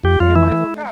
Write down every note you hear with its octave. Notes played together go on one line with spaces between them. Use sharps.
F2 G4
F2 F4
E3 E4
E3